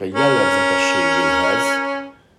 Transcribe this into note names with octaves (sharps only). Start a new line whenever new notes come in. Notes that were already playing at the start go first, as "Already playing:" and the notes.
C#4 A#4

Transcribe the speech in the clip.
egy jellegzetességéhez,